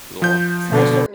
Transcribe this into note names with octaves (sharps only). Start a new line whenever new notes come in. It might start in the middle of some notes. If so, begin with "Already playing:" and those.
F3 G6
B2 D3